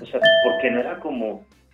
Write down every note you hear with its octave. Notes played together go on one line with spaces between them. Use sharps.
E5 A6 G7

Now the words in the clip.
o sea, porque no era como,